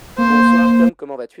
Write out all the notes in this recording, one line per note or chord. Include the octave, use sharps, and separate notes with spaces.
A#3 C5